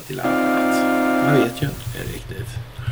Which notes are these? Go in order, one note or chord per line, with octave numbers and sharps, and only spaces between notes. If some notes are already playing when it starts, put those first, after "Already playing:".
C4 D#4 F4 D5 F5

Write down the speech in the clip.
till annat. Man vet ju inte det riktigt.